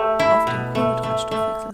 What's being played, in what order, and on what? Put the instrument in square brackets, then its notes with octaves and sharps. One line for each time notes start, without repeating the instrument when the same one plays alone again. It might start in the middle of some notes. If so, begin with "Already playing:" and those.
Already playing: [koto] A3 G4
E4
B2
A3
A3
A3